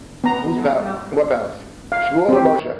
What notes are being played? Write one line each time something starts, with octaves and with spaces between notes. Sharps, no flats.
B3 A#5
F5
C4 G4